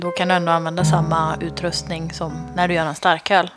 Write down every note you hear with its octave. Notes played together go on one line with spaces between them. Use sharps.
C5
C#2 D#3
B3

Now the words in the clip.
Då kan du ändå använda samma utrustning som när du gör en starköl.